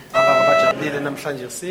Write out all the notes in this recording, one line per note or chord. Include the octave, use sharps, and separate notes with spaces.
E5